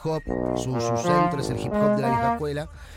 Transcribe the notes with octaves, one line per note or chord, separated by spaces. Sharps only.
B1
A#2
F3
G#1
G#3
A#3